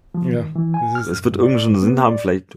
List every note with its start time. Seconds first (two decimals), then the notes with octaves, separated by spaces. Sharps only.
0.14 F3
0.30 D#3
0.56 E3
0.74 G#5
0.95 F6
1.16 F#2
1.30 G2
1.43 D5
1.69 G2
1.82 B3
2.08 D5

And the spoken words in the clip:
Ja. Es, es wird irgendeinen Sinn haben, vielleicht.